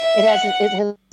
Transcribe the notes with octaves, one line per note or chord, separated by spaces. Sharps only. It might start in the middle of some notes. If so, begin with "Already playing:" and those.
Already playing: E5
F#5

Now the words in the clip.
It has it has